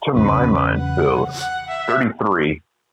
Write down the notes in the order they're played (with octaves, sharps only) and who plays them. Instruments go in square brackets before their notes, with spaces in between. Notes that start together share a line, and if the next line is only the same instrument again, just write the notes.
[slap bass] E2 C#3 F#3 C#4 [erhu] B4
[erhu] F#5
F#5
E5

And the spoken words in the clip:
to my mind, Phil, 33,